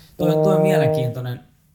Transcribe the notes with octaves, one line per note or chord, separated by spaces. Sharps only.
D#3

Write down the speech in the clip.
toi, toi on mielenkiintoinen,